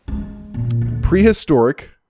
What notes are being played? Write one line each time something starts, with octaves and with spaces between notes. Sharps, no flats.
G#3
A#2
D2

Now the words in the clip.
prehistoric